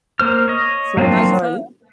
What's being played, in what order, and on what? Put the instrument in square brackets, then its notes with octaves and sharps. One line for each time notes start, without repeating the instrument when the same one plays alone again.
[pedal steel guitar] A#3 C5 F6
C#5 D#5
F#3 A#3 C4 D4 F4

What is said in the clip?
फ्लाइट छ